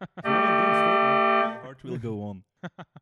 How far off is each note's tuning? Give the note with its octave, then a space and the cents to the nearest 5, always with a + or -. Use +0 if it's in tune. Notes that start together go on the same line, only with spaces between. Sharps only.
A3 +35 G4 +0 D#5 -45